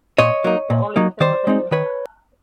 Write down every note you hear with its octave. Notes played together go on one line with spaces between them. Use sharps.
A#2 C#5 D#5
F#3 A#3 D#4
A#2
F#3 A#3 D#4
D#3 C5 D5
G#3 C4 D#4
D#3 B4 C#5